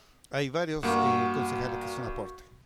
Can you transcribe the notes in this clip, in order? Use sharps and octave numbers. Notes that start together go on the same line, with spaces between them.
G2 A#3 F#4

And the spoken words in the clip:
Hay varios eh, concejales que son aporte.